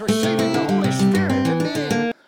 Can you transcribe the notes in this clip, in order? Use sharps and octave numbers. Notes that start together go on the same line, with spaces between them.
A3
C3
E4
D3
G3
C3
G3
G2
C4
E3
D4
D3
A#3